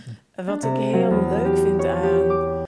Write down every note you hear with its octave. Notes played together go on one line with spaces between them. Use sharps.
D4
C3
F#3
E2
G4
C#5
G4
D6